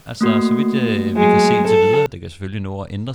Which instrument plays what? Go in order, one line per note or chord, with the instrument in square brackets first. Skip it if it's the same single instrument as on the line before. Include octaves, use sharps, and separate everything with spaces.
[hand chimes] A3 A#3 F#4
[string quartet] F#3 G#3
A4